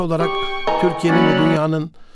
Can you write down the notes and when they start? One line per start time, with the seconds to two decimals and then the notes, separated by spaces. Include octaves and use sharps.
0.20 G4 G5 C#6
0.67 E3 D#5 G#5 A#5
1.08 F#3 A#3 C#4 C#5 D5 F#5 B5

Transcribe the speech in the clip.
olarak Türkiye'nin ve dünyanın